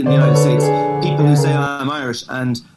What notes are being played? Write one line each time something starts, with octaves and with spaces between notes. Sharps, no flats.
D3 C5 D5
B4 C#5
A4 B4
A4
G#4
D3 A4
C#3 G#4 A#4